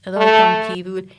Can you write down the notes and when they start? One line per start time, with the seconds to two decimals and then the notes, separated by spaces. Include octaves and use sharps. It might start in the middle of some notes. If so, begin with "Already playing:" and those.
0.17 A3